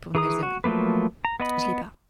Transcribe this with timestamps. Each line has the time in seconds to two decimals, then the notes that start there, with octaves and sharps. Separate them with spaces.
0.15 E3 G#4 A#5 D#6
0.43 F#4
0.64 F3 F#3 A3 A#3 B4
1.25 A#5
1.40 B3 D#5 B5